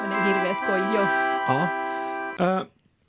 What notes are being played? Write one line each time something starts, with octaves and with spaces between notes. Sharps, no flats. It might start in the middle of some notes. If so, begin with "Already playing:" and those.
Already playing: C4 E4 G4
C6 E6
B5 D6
C4 E4 G4 G5 B5
C4 E4 G4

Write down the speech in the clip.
Och det är hirveskoj, ja. Ja. Uh,